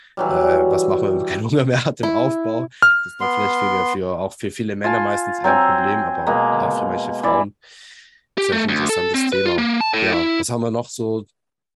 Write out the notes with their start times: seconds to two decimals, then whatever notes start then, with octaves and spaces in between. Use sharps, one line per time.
0.17 E3 F#3 G3
2.03 E4
2.82 F6
3.21 B3 C6
4.84 F4 G#5 A5
5.44 F#3 C4 C5 G#5
6.27 B2 G#3 A#3
7.23 E3 D5
8.38 G4
8.52 A3
8.69 D2
8.89 A4
9.14 C4
9.32 B4
9.46 F4
9.58 A#3
9.81 A5
9.94 A2
10.14 E4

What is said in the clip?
äh, was machen wir, wenn man keinen Hunger mehr hat im Aufbau. Das ist dann vielleicht für, für auch für viele Männer meistens eher ein Problem, aber Ja. auch für manche Frauen ist eigentlich ein interessantes Thema. Ja, was haben wir noch so?